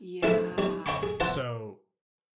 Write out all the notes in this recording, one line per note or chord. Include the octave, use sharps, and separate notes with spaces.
E3 F3 G#3 A3 D#4 E4
G3 D#4 C#5
C#5 D#5 G5 G#5 B5 C#6
G#4
E3 C5 F#5 A5 A#5